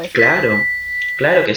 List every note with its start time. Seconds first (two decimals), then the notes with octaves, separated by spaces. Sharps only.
0.19 B6